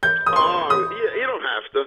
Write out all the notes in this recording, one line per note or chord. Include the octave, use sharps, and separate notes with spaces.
G6
D#6
C6
D#6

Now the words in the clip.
oh, yeah, you don't have to.